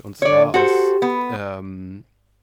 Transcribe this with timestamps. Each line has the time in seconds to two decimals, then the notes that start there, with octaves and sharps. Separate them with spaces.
0.22 D3 C#5 D5
0.54 F#4 G4 A4 C5
1.02 B3